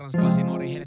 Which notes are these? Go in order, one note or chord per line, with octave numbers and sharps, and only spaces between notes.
C3 F3 G#3